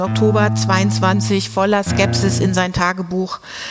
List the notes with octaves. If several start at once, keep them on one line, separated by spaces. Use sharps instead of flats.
A2
F2 A#2